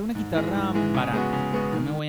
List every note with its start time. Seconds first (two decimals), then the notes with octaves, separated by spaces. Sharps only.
0.15 G#2
0.35 E3 G#3
0.55 G#2
0.74 E3 G#3
0.94 C#3
1.14 G#3 B3 F#4
1.33 C#3
1.53 G#3 B3 F#4
1.72 D#3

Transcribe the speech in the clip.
una guitarra barata. Yo me voy